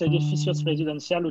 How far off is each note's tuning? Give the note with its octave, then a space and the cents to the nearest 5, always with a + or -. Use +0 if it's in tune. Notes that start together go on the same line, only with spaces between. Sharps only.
D3 +20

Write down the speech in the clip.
edificios residenciales